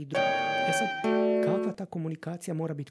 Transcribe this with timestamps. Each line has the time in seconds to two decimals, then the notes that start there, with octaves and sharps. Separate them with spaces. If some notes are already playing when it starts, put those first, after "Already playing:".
0.15 A2 D3 D#3 C#5 G5
1.04 G3 A3 F#4